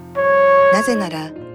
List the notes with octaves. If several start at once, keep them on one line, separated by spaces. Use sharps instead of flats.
C#5